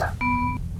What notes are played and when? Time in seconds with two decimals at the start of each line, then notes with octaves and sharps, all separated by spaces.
0.21 B3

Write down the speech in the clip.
है।